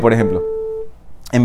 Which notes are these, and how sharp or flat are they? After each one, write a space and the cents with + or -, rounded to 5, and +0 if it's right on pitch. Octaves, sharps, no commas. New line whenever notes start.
A4 +5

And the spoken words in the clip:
por ejemplo, en